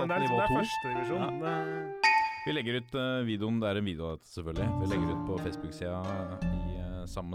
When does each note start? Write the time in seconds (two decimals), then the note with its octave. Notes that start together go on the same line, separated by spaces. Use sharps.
0.10 A5
0.95 F4
1.47 G4
2.04 A5 A#6 C#7 D#7
4.56 C2 F#2 B2 D4
4.90 E2 A#2 D4 F4
5.38 D#3
6.04 C#4 E4 D5
6.42 E1 F3 A5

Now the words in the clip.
Men det er, liksom, det er førstedivisjon. Ja. Vi legger ut uh, videoen, det er en video av dette selvfølgelig. Vi legger ut på Facebook-sida i, eh, sammen